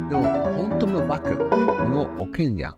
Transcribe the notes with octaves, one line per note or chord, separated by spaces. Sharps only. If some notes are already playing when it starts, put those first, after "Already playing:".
Already playing: E2
C#3 F#5
E5
D5
G3 C#5
E2 D5
E2 C#5
C#3 C#5
A#4
G3 B4
B4
E2 C#5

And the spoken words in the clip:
でも、本当のバッグうん。のおけんじゃん。